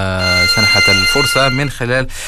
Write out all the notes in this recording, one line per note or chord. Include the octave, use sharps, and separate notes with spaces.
F6 C7